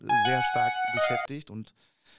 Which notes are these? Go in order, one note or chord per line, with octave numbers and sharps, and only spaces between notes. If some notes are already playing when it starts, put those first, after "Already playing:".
G#5
F#5
F#5
D#5
F5